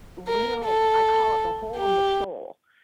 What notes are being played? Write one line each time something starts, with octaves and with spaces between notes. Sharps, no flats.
A#4
A4
G4